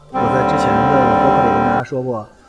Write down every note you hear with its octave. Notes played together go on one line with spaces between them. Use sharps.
D#2 D3 G3 C4